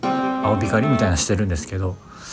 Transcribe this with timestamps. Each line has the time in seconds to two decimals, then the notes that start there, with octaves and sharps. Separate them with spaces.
0.03 G3 C4
0.23 G3
0.43 A3
0.63 G3
0.82 A3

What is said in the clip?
青光りみたいなしてるんですけど